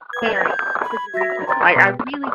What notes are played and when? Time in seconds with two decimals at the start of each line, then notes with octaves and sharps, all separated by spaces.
0.13 B4 G#6
0.50 G6
0.83 B5
1.14 F#4 E5 A#6
1.47 G5 A#5 C6 A6
1.76 B2 G5